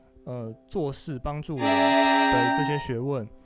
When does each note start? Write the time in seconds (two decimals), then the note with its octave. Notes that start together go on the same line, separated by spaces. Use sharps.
1.60 C#4 G#4 D5 E5 G5 A#5